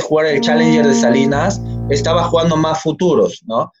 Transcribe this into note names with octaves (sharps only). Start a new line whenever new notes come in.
A#3
A#1